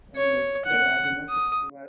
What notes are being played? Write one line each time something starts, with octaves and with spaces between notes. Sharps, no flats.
C#5
F#5
D#6